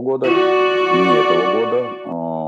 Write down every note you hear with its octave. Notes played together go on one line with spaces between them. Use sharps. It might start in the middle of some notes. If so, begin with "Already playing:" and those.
F#4 D5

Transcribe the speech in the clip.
года, не этого года.